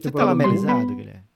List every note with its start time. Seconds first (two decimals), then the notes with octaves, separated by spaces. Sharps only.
0.21 B3 D6
0.44 G3 C6
0.68 B3 B5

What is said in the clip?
Você tá lamelizado, Guilherme?